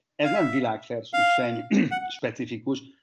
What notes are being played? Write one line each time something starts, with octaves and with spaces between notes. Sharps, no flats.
F5
E5
F5
F#5